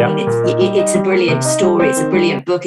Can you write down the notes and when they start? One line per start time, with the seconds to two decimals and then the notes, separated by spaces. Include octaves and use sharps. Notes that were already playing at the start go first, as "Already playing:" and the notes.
Already playing: G3
0.09 A#3
0.27 A#2
0.44 D#4
0.61 G3
0.78 D#4
0.95 G3
1.12 A#3
1.28 C3
1.45 D#4
1.62 G3
1.79 C4
1.96 D#3
2.13 G3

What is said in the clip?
I mean, it's it's a brilliant story. It's a brilliant book.